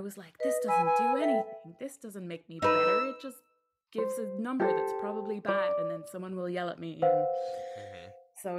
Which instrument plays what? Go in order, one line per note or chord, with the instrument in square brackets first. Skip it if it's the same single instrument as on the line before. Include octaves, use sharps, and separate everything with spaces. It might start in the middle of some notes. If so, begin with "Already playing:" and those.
[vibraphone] B4 [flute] D#5
[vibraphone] B4 B5 E6 [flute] G#5
[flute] G#5
[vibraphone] A4 G5 [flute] E5
[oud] D#4 B4 [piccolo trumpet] E6
[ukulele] C5
G4 A4 C5
D5
[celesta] B4 C5 F5 F#5